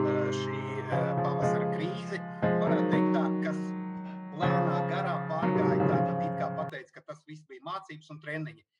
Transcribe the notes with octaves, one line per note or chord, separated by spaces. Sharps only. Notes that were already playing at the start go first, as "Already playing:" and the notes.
Already playing: G#2 C3
C#3 F3
C#3 F3
F3 G#3
F3 G#3
D#3 F#3
D#3 F#3
C#3 F3
D#3 F#3
G#2 C3
C3 D#3
C#3 F3
C#3 F3